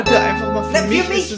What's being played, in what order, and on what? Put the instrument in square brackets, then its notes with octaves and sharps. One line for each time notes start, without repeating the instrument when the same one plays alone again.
[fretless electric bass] D#2 G#3 C4 [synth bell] G#4 C5 [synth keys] A5 E6